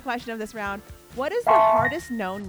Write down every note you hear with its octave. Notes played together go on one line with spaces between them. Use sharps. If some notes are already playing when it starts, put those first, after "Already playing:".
E5 F5 G#5 A5 C6 C#6
A#6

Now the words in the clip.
question of this round. What is the hardest known